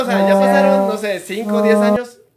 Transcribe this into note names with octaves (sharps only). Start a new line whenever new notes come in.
G3
G#3